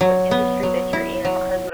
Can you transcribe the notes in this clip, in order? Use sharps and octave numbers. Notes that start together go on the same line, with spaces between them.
F#3
B3
F#3
E4
F#3